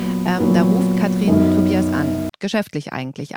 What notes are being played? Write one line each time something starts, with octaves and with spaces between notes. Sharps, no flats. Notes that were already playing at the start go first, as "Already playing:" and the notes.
Already playing: A#2 F#3 B3
A#2 F#3 B3
F#2 D#3 F#3 B3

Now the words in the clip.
ähm, da ruft Katrin Tobias an, geschäftlich eigentlich.